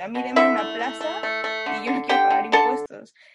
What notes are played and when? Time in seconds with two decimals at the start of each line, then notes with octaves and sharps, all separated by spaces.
0.15 B2
0.36 D3 E4 E5
0.58 A3
0.79 A3
1.01 A3
1.23 A3
1.44 A3
1.66 D3
1.87 D3
2.09 D3 G4 G5
2.30 D3
2.52 D3 A4 A5